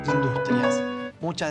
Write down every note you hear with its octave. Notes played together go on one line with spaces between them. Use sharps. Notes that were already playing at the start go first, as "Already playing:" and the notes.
Already playing: C#2
C#3 B4
B4
B3
C#5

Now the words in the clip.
industrias, muchas